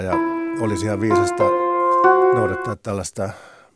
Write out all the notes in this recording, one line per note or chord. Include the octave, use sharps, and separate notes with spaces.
E4
F4
C5
F#4